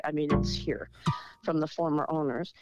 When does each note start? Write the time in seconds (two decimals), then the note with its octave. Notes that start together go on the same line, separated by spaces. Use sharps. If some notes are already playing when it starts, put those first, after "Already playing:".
0.30 A#1 A#2 D3 G3 F4 C#6
1.06 A#5 B5 D6 D#6